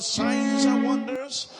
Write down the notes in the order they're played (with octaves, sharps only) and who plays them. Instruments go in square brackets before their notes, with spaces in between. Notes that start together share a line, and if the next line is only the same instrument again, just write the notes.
[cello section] A3 C#4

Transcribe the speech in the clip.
signs and wonders